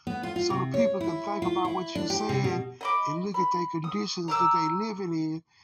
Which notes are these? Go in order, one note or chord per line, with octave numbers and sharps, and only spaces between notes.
B3
F4
F4
C3
C#5
E4
F4
E4
D4
G4
C3
B2
D#5 B5 D6
B5
D#6
A#5 D6 E6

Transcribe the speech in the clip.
So the people can think about what you saying and look at their conditions that they living in